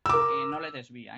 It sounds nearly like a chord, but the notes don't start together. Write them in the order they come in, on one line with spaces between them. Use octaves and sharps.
E6 D6 A#4